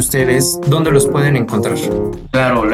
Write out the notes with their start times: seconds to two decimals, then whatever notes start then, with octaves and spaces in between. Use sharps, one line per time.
0.19 F3
0.52 F3
0.85 C#3 G#3
0.99 F#3
1.08 F3
1.17 D#3
1.50 A#2
1.71 D#3
1.83 G#2 F3